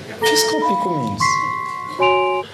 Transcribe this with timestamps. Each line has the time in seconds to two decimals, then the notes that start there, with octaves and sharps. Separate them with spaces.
0.21 A4 A#5 A#6 G7
0.62 F5 B5
1.20 C6 C#6 B6 C7
1.99 F#4 C#5 G#5 C6 D7 F7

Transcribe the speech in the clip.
Fiți copii cu minți.